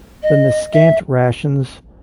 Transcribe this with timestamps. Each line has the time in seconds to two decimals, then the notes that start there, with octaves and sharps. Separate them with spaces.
0.23 D#5
0.73 E5